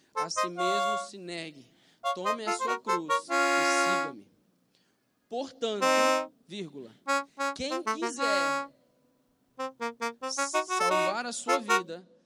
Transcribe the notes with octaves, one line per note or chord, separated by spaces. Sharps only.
A4 C5
C5 D#5
C#5 F5
C#5 F5
C5 D#5
F4 A4
C5
F#4 A#4
A4 C5
A#4 C#5
C#4 F4
C4 D#4
C#4
C#4
C4
A3
A#3
C#4
C4
A#3
A#3
C4
C#4
D#4 F#4
F#4
A4
D#4 F#4
F4 A4
F#4 A#4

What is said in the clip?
a si mesmo se negue, tome a sua cruz e siga-me. Portanto, vírgula, quem quiser salvar a sua vida,